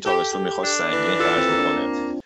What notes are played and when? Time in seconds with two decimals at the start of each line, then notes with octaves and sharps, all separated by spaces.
0.05 G4 A4
0.33 G4
0.63 D4
0.90 E3
1.19 F4 A4
1.38 C4
1.48 A#3
1.57 D4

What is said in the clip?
تابستون می‌خواد سنگین خرج بکنه.